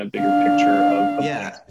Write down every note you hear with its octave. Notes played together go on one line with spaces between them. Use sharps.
D4 F5